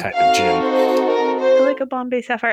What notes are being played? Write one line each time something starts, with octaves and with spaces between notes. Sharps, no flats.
C4 D#4 F#4 A4 F5
C5
A#4
C5